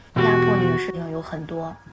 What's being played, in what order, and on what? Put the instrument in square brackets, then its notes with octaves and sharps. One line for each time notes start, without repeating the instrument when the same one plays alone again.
[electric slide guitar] E2 B2 G4 [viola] F#4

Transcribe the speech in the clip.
压迫你的事情有很多，